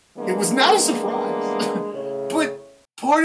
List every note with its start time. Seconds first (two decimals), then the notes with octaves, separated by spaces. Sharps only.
0.17 E3 G3 G#3 A#3 B3 D4
1.93 A2 C#3 G#4 C#5